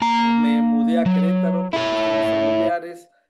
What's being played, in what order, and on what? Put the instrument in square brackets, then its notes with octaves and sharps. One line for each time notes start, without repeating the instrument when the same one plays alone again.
[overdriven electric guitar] A#3 A#5
F#3
E4 C#5